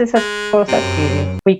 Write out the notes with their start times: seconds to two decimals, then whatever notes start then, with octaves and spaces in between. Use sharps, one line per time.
0.16 G#3
0.68 F#2 C3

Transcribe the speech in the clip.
esas cosas que fui